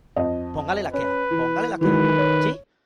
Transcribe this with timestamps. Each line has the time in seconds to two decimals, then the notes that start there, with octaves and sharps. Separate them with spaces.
0.16 F2 D#5
0.93 C#4 B4
1.31 E3
1.81 D#3 E3 F#3 G#3 B4
2.18 C#5